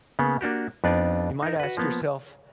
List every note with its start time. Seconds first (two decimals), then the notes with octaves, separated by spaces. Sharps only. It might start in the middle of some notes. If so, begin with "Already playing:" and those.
0.19 C#3 A#3 B3
0.41 A#3 D4 F#4 G4
0.84 F2 B3 D4 D#4 F4 D5
1.43 D#4 A#4
1.60 F#4 B4
1.77 F3 A#3 B3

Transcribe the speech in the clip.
You might ask yourself,